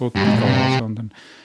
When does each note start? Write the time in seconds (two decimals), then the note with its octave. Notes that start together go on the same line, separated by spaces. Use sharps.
0.15 G2
0.25 G#2
0.35 A#2
0.44 C3